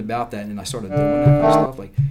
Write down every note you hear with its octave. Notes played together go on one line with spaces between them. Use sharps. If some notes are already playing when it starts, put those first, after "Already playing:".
D3
D#3 A3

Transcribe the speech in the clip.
about that, and I started doing that kind of stuff, like